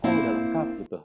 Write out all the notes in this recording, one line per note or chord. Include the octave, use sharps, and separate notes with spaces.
A#3 C4 D4 E4